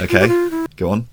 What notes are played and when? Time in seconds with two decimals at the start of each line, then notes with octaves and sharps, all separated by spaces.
0.10 F4
0.19 G4
0.28 F4
0.51 E4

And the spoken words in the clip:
Okay, go on.